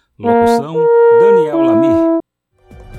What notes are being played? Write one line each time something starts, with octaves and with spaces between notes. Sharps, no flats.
A#3
A#4
E4